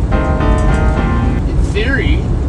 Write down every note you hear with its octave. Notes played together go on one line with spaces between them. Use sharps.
D#3 A3 C4 D#4
D3 A3 D#4
D#3 A3 D#4
A#2 F3 C4